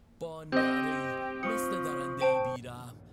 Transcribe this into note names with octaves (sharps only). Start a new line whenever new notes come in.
C4 G4 D#5 G6
F3 C#6 D#6 C#7
C5 G5 A5